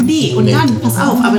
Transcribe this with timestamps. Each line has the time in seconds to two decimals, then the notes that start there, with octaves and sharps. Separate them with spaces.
0.21 C#3
0.28 B2
0.62 A#2
0.74 G#2
0.80 A#2
0.96 F#3
1.05 A#3
1.14 B3
1.22 A#3